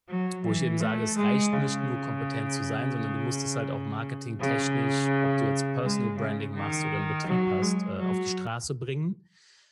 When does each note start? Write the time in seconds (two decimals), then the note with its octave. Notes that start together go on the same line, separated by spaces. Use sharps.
0.08 F#3
0.45 E3
0.81 A3
1.17 G#3
1.52 C#3
4.40 C#3
5.83 G#3
6.19 C#3
6.55 D#3
7.27 F#3
7.62 G#3
7.99 F#3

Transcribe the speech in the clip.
wo ich eben sage, es reicht nicht nur kompetent zu sein, sondern du musst es halt auch marketingtechnisch, ob du jetzt Personal Branding machst oder einen Betrieb hast, äh, auf die Straße bringen.